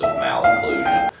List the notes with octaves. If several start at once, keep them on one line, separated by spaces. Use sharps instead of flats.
E5
F5
G5